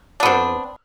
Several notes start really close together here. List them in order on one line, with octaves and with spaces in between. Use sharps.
D4 B3 C4